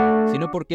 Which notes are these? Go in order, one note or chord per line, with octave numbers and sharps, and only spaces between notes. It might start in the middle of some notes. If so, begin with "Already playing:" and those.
Already playing: A3 D4 F#4 D5